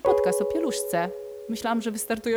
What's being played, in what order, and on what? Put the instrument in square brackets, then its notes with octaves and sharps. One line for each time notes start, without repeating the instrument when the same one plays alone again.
[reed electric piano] G#4 B4 C#5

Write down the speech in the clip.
podcast o pieluszce. Myślałam, że wystartuje